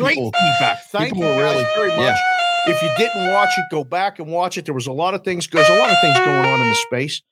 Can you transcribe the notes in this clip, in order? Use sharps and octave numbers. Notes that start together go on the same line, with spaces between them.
F5
D#5
F#5
F5
D#5
F5
F#5
D#5
F5
F#4
A#4